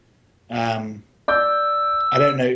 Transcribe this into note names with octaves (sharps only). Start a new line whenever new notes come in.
D5 D6 E6 G6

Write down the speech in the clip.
Um, I don't know.